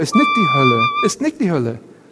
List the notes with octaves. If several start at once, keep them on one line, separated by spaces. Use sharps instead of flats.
D6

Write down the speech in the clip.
Ist nicht die Hölle, ist nicht die Hölle.